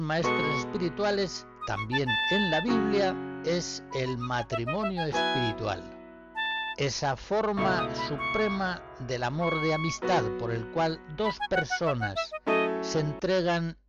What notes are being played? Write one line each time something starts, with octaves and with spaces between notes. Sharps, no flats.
B2 G#3 B3 F#4 A4 C#6
D#6
C#6
A5
A5
C#3 F#3 C#4 F#4
B5
B5
D#6
G#5
E5
D#5
E5
G#5
F#3 B3 E4 B4 G#5
A5
C#2 B2 A3 E4 C#6
D#6
B5
C#6
C#6
F#3 B3 F#4
B5
G#5
F#5
F#5
E5
F#5
E5
D#5
F#3 A3 C#4 E4 A4 D#5